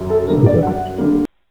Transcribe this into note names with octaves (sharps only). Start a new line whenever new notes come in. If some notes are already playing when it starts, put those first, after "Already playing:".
Already playing: F#2
A4
D3 G3 A#3 A#4
D5
F#2 F#5
D3 G3 A#3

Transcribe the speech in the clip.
Dosa gede.